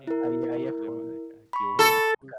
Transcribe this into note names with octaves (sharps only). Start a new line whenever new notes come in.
E4 A#4
B5 C#6
A4